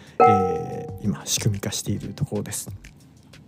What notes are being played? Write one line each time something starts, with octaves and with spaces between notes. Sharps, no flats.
A#4 F#5 G5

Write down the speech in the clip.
えー、今仕組み化しているところです。